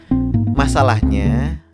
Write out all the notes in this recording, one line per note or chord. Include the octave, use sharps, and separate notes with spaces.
A#1 C4
G#2 A#3
A#3
A#1 C4
G#2
C#2 C4
C#3 A#3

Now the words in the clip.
Masalahnya